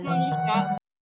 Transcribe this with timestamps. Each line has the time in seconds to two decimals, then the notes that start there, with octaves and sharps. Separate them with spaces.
0.07 E3 F#5
0.32 D#3
0.54 G3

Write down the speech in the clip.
muna eh. siya.